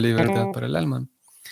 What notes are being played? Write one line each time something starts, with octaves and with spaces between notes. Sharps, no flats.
E3
A#2
G3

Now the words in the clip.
libertad para el alma.